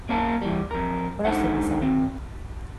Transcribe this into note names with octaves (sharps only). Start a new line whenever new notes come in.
B1 A#3 C#4 A#4 F5 A5
E3 G3
F2 A#4
G#3 D4 D#4 A4 C5 F#5
D#3 C4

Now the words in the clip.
What else did we say?